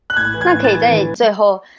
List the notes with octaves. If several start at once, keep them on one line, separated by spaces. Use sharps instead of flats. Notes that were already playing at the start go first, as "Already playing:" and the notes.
F#6
A2 G#6
E3
G#6
A2
A6
E3
E3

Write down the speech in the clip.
那可以在最后，